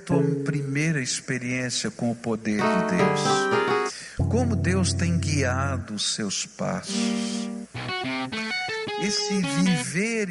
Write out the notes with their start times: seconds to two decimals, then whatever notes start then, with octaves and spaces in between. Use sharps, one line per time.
0.11 C#3 C#4 G#4 A4
2.59 A3 D#4 F#4
2.99 D3 G3 G#4
3.25 C4 G4
3.51 F4 G#4 A#4 D5
3.68 F#4 G#4
4.19 F#2 C3 E3
6.88 G3 A#3
7.75 B1
7.89 F#4
8.04 C3
8.33 A3
8.51 F#5
8.69 A4
8.88 G#4
9.44 C#4
9.66 B3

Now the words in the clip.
tua primeira experiência com o poder de Deus? Como Deus tem guiado os seus passos? Esse viver